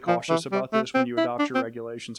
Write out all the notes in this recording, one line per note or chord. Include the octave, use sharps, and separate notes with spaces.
F3
E3
G3
A3
C4
E4
D4
C4